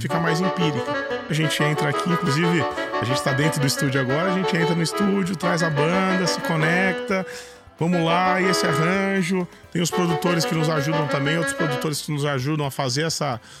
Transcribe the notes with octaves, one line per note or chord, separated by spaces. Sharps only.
D4 F#4
F#4 A4
D4 F#4
F#4 A4
B3
D4
C#4
B3
C#4 E4
D4 F#4
F#4 A4
E4 G#4
G#4 B4
G#4 B4
F#4 A4
D4 F#4
C#4 E4
D4 F#4
D4 F#4
C#4 E4
B3 D4
B3
C#4
C#4
C#4 E4
E4
D4 F#4
F#4 A4
F#4 A4
E4 G#4
D4 F#4
C#4
B3 D4
B3 D4
C#4 E4
B3 D4
C#4
E3 G#3 B3
C#4
B3 D4
D4 F#4
E4 G#4
F#4 A4
F#4 A4
C#4
B3
B3
C#4
B3 D4
C#4
C#4
C#4
C#4 E4
B3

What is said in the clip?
fica mais empírica. A gente entra aqui, inclusive, a gente está dentro do estúdio agora, a gente entra no estúdio, traz a banda, se conecta, vamos lá, e esse arranjo. Tem os produtores que nos ajudam também, outros produtores que nos ajudam a fazer essa,